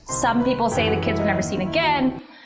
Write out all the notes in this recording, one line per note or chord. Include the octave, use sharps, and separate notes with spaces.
C2 C3 D#3 C5 C6
B4 B5
F#2 E3 G4 G5
F#4 F#5
E4 E5
D#4 D#5
D#2 D#3
E4 E5
F#4 F#5
E3 G4 G5